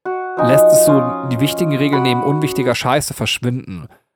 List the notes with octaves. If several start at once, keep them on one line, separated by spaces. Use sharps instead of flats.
F#4
F3 D#4 G#5
C#4 F4
F#4 F#5 B5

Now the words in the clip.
lässt es so die wichtigen Regeln neben unwichtiger Scheiße verschwinden.